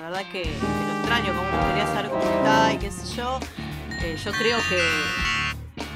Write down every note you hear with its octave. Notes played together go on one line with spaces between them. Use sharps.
D#3 G#3 D4 G4
D#2 B4 F5 G5 G#5
G3 D#4 E4 C5
C#3 B3 C#4
A#6
C#6 G6 A6 B6 G7
D#6 A6 A#6 F7
E6 F#6 B6 C7 D7 E7
C#6 F6 B6 C#7 F7 F#7